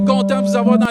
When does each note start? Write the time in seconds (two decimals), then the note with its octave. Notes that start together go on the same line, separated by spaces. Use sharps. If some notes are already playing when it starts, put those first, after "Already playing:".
Already playing: G3
0.65 A3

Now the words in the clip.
content de vous avoir dans